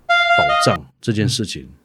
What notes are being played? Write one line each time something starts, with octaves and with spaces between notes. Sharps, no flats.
F5
F5
D#5